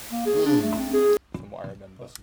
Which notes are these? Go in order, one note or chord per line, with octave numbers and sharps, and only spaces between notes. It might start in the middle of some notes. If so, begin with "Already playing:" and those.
A#3
G#4
D4
A3
C4
G#4